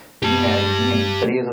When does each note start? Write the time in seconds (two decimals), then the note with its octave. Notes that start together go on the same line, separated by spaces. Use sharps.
0.22 G4 A5